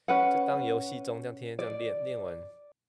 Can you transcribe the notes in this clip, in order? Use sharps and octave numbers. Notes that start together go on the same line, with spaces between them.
C#4 B4 F#5
D5